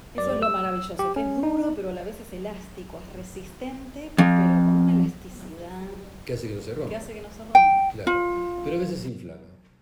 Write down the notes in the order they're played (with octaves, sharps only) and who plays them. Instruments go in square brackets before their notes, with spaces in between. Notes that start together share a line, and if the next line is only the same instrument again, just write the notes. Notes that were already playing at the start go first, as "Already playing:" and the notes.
[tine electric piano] D5
E6
G4
C#4
D#4
[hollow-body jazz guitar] F2
[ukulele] G5
F4